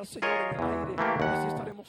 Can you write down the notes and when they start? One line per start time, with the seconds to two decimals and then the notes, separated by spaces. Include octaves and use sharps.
0.22 F4 G#4 A#4 C#5 D#5
0.59 E2 E3
0.98 E3 A3 A#3 G4
1.20 D#2 F#5